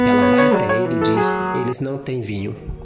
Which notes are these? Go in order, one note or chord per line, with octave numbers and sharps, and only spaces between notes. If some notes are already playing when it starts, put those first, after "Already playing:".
Already playing: B3
C#5
C#5
F#3 D5
C#5
E3
A4
F#3 G#4